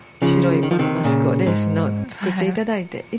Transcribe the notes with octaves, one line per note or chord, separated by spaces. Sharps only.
C#3 F3
D#3
F3
C3 D#3
A#2 C#3
G#2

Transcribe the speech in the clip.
白いこのマスクをレースの作っていただいて、はい、い。